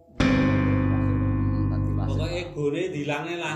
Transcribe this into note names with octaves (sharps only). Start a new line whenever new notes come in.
G1 G#2 B2 C4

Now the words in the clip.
Oh iya dadi wasit lah. Heeh, dadi wasit. Pokoke Wang. egone dilange lah.